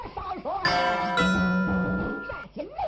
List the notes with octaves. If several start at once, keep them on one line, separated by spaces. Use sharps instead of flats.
F3 G3 E4 A6
B4 E5 F6